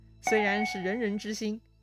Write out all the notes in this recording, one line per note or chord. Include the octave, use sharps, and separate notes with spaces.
F#5
G#5
F#5
F#5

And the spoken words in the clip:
虽然是人人之心，